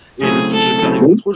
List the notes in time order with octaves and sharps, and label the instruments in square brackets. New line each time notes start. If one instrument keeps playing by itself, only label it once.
[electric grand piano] C#3 F#3 A3 C4 E4 [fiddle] G#4
[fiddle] A4
[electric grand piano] C#3 F#3 A3 C4 E4